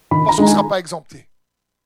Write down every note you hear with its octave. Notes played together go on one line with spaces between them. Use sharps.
D#3 B5
A#5
G#3 D#4
G#5